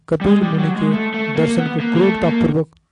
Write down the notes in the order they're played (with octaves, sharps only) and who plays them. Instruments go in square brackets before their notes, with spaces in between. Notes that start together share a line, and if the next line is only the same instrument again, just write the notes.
[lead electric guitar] G3
G#3
G3
F#3
G#3
A3
A3
A#3
B3
A#3
A#3
A3
A#3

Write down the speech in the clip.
कपिल मुनि के दर्शन को क्रूरतापूर्वक